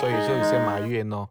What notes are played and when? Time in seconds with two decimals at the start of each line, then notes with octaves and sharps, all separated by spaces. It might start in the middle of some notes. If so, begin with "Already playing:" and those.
Already playing: G#4
0.11 D#4
0.40 G#3